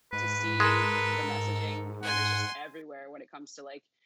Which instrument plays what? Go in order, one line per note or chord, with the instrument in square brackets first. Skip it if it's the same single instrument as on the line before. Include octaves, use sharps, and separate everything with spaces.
[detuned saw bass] G#2 [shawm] B4
[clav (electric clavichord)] G#3 [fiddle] A4 A#4
[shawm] F#5 [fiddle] G#5 C6